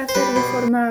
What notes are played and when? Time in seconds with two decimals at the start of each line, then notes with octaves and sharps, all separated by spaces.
0.09 C5
0.15 G3 B4
0.36 B2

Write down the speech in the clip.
a hacer de forma